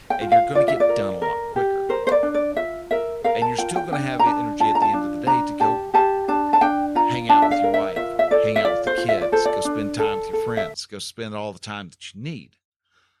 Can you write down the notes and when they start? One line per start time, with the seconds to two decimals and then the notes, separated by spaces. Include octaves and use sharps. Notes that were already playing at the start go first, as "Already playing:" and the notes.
0.10 G5
0.21 F4
0.32 F5
0.55 F4 D5
0.68 E5
0.80 D5
0.89 A#4
1.22 A#4
1.56 G4
1.89 A#4 C5
2.07 C5
2.12 D5
2.23 D4
2.34 D5
2.56 F4 E5
2.91 A#4 E5
3.24 A#4 F5
3.42 A5
3.58 F4 G5
3.76 G5
3.91 D4 G5
4.19 A#5
4.26 D4 A5
4.60 F4 A5
4.75 A#5
4.82 A5
4.94 D4
5.27 D4 A#5
5.60 G4 A5
5.94 G4 A5
6.28 D4 A5
6.53 A5
6.61 D4 G5
6.95 F4 A#5
7.29 D4 A5
7.42 E5
7.51 F5
7.63 A#4
7.74 E5
7.96 F4 E5
8.19 E5
8.31 A4 D5
8.56 E5
8.65 F4 D5
8.87 C5
8.98 F4
9.09 E5
9.21 D5
9.32 A4 C5
9.45 D5
9.65 D4
9.99 A4
10.33 A4
10.57 E5